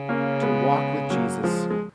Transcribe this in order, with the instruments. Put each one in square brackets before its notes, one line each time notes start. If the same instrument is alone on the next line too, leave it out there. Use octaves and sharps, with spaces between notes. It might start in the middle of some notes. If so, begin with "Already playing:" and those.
Already playing: [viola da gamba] C#3
[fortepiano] A#3 C#4
G#3 B3
F#3 A#3
F3 G#3
G#3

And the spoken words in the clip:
to walk with Jesus